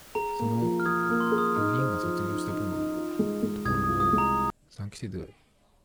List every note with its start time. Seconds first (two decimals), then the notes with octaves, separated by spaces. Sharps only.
0.15 G#4 A#5
0.39 A#3
0.62 F3
0.80 F6
0.86 F3 D#6 G#6
1.03 F6
1.09 A#3
1.20 C6
1.32 G#4
1.38 D#6
1.56 D#4 F6
1.79 C5
2.03 F3
2.26 D#4
2.49 D#4
2.72 D#4
2.96 F4
3.19 G#3
3.43 G#3
3.65 C2 D#6 G#6
3.84 F4 D#6
4.00 D#6
4.13 G#3
4.18 A#5